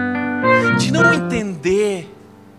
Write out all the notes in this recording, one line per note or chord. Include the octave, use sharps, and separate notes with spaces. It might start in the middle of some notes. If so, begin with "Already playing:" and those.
Already playing: B3
D4
A#2 C5
A#4
C2
F3 A#4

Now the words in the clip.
de não entender